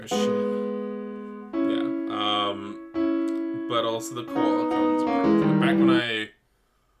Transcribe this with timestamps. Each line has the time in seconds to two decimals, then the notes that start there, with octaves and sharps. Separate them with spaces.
0.11 G#3 B3
1.53 C#4 E4
2.94 C#4 E4
4.28 C#4
4.35 B3 D#4
4.71 B3 D#4
5.07 A#3 C#4
5.24 E3 G#3
5.41 D#3 G3
5.60 E3
5.72 G3
5.78 E3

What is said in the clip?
give a shit. Yeah. Um, but also the koala cones are pretty good. Back when I,